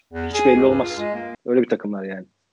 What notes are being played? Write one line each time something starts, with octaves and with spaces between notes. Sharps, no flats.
E2
G#4
C#2
G2
F4
G#3
A#3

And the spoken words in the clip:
hiç belli olmaz. Öyle bir takımlar yani.